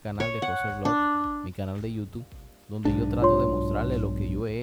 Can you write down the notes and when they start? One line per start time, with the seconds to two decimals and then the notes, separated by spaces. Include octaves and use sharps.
0.20 C#5
0.42 F#5
0.85 D4
2.85 B1 G#2 D4
3.22 F4 C#5 C6